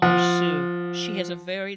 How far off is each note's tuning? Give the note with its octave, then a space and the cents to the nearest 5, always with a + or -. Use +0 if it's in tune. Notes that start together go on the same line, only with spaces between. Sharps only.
F3 +0 F#5 -30